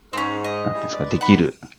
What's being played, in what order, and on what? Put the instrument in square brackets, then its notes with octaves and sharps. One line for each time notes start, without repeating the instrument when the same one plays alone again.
[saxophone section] G#2 [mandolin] C4 C#4
[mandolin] D#5
[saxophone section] G3 E4 G#4
G#3 B4 D5
[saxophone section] F2 D#3 [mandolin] F#5 B5